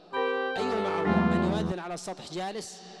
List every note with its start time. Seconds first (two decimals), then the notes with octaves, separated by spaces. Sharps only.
0.13 C4 G4 A#4 G5 B5
0.57 G2 A4 F#5
1.05 E2 F#3 G#3 A3 F4